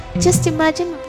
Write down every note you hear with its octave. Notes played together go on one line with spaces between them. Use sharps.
F3
G#2
B2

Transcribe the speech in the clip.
Just imagine